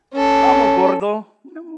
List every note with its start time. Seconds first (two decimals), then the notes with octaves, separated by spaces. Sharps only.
0.13 C#4 A4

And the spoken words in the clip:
vamos gordo,